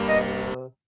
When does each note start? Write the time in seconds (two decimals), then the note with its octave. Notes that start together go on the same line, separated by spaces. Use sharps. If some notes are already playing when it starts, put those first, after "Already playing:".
Already playing: G2 G3 A#3
0.09 D#5